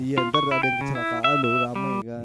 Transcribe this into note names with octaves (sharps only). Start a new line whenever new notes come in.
F4
C#6
E4
G5
C#3
E4
E5
E5
G3